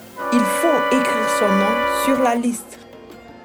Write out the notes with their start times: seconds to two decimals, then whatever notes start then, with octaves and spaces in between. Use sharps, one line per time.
0.18 C#4 B4 D5 B5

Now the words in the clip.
Il faut écrire son nom sur la liste.